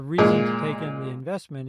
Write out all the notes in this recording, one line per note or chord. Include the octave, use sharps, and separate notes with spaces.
A#2 G#3